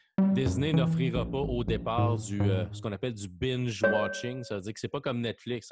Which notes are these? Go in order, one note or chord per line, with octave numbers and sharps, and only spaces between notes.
G3
F#2
E3
A#1
A1
A#1
A2
G#2
C#5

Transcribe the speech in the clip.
Disney n'offrira pas au départ du euh, ce qu'on appelle du binge watching. Ça veut dire que c'est pas comme Netflix.